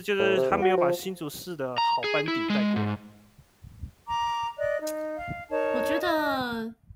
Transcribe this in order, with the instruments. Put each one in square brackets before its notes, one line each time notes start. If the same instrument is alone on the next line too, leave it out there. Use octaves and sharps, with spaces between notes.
[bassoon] A2
C3
E2
F#4
F3
[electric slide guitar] A#5
G#4
E4
G#3
G#2
[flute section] A#5 D6
D5 D#5 F#6
D#4
F5
D#4 A#4 C#5 A5
D#5